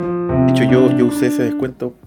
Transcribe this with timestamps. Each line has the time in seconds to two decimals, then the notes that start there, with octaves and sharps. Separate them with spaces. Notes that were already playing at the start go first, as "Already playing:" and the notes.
Already playing: F3
0.29 C3
0.69 D4
1.09 D4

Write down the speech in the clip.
De hecho, yo, yo usé ese descuento